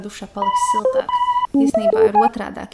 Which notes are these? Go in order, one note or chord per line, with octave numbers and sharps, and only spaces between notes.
B5
C5
B5
C#4
E5
A4
G#5